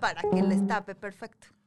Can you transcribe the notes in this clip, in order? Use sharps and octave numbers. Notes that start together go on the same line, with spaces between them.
G#4
F#3
G3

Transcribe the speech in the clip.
para que les tape perfecto.